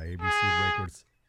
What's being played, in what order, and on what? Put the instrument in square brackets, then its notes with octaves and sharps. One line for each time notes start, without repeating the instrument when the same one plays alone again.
[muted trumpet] G#4